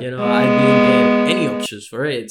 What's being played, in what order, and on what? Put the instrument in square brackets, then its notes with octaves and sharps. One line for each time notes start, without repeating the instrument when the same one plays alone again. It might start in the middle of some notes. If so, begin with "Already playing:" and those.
[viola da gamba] G#3 B3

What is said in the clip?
You know, I didn't get any options for it.